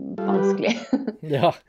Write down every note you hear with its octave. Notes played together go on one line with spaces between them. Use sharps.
G3 F4 A4
A4
G4 B4